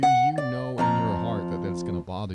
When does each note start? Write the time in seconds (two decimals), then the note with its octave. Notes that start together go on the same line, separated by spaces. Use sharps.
0.03 F#5
0.38 D5
0.78 F2 F3 A#5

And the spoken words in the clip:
you know in your heart that that's going to bother